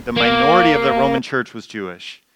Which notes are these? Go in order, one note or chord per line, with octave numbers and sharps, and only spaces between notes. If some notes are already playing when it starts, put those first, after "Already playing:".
A#3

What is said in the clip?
The minority of the Roman church was Jewish.